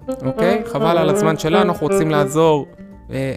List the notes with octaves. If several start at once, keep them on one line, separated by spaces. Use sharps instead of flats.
C4
C4
A3
A#3
A3
F3
F#3
G3
G#3
G#3
G3
G3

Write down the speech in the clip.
אוקיי? חבל על הזמן שלנו, אנחנו רוצים לעזור uh, uh,